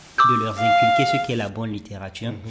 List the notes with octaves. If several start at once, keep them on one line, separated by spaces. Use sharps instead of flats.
D6 E6 G6
F5